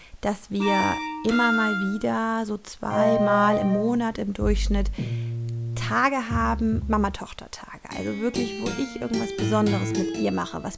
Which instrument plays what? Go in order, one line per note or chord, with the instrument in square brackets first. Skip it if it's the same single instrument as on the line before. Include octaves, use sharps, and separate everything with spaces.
[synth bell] D#4 E7 [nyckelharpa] A#5 D6
[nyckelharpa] F5
[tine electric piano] B2 G#3 C6 [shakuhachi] D#5 [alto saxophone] G5
[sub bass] G1
A#2
C#2
C#2
[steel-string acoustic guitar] C#4
G4
A#3
G4
A2
A2
G#4
E5